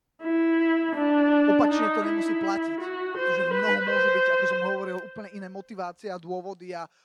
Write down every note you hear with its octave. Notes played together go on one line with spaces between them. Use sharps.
E4
D4
D#4
E4
F#4
C5
B4
C5